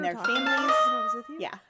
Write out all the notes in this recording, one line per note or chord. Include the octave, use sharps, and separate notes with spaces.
F6
F5
A5
D5
D#5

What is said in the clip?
were their talking about families- when I was with you? Yeah.